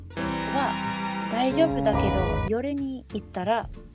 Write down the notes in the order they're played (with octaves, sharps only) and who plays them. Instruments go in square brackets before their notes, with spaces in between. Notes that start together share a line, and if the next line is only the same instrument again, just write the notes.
[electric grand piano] E3 C4 [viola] G3 A#5
[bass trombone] C#3
[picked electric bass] G1 D#2 G#2 [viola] B4 [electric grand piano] A#5 B5 D6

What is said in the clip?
は大丈夫だけど、夜に行ったら、